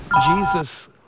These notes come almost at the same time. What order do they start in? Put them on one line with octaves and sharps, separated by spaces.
F6 B5 G5